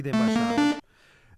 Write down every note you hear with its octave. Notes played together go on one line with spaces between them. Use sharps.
A3
A#3
D4